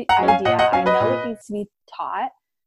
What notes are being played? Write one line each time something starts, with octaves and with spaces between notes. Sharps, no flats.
F#5 A#5
F#3 C#4
F5 G#5
A#2 D#5 F#5
D#5 F#5
F#3 C#4 F5 G#5
B4 D#5
A#2